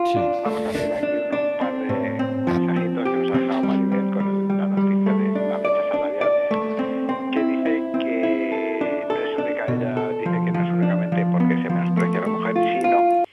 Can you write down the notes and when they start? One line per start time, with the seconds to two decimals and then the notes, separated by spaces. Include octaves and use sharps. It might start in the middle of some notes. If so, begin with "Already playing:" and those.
Already playing: F4
0.16 D4
0.46 A3
0.75 D4
1.03 D4
1.33 D4
1.61 C4
1.89 A2
2.19 C4
2.47 F3
2.76 C4
3.05 G4
3.34 C4
3.63 G3
3.92 G3
4.20 G3
4.50 G3
4.77 G3
5.06 A3
5.35 D4
5.65 D5
5.94 D4
6.21 D5
6.51 A3
6.79 C4
7.09 C4
7.36 E4
7.65 E4
7.94 C4
8.23 E4
8.52 A4
8.81 D4
9.10 A4
9.38 D4
9.68 B2
9.97 A4
10.26 F3
10.54 F3
10.83 D4
11.12 F3
11.40 B3
11.70 F3
11.97 A3
12.26 A3
12.56 F4
12.84 F4